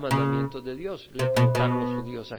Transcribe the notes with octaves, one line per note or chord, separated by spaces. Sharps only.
C#3
C3
B2
B2